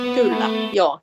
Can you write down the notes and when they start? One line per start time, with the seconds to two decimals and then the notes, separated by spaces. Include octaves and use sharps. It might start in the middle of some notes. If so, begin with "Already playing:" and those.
Already playing: B3
0.32 A3